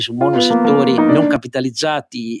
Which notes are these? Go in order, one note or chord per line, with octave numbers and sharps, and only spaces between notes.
F4
B3
A#3
A#3
D#4
D4